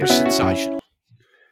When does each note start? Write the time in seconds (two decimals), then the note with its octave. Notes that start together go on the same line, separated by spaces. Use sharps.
0.02 F#4
0.09 B3 C#4 E4
0.26 F#4
0.42 F#2